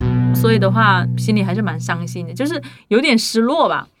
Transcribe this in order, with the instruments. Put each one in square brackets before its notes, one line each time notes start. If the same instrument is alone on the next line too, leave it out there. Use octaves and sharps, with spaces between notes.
[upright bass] B2 F#3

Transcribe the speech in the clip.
所以的话，心里还是蛮伤心的，就是有点失落吧。